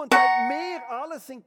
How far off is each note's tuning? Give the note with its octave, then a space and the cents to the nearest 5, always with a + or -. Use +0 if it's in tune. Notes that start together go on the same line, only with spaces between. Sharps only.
F#5 +20 A#5 +0 C#6 +0